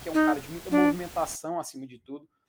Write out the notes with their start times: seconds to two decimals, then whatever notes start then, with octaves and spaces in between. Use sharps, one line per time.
0.14 D#4
0.72 D4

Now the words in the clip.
que é um cara de muita movimentação acima de tudo.